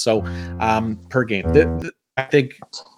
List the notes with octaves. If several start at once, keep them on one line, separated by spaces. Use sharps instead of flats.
F2
E2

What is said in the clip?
So um, per game, the, the, I think